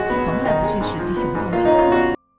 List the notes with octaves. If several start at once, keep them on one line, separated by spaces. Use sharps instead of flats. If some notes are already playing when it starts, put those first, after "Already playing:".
Already playing: F#2 G#3 F#4
B3
B2
D#3 D#4
G#3
G#2
F3
B3
G#2
A#3 F4
D#4
C#4
F4
B2 F#4